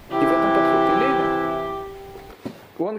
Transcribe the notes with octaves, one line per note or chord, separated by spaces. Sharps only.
C3 E3 E4 G4